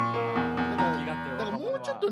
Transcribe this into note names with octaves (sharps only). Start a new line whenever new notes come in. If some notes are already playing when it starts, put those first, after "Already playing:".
Already playing: A#2 C#6
A#3
E2
E2
E2 A#5